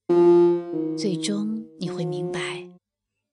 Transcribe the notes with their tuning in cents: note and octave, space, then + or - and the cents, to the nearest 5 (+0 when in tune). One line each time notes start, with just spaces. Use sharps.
F3 -10
D#3 +35
F3 +40